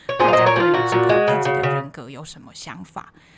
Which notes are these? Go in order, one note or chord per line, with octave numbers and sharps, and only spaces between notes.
C#5
A#2 G#4 C5
F5
A#2 C5 D#5
A#4 C#5
F3 F4
A#2 F#4
A#2
G#3
C#3
C#3
C#3